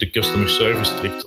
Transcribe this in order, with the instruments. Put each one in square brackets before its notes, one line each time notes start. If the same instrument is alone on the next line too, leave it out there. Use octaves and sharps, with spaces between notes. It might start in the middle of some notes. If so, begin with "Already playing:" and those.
[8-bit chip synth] E3 [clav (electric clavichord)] B3 A#5 [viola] F#4 [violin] E6
[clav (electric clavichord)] C3 F3 F#3 [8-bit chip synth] C4 D#4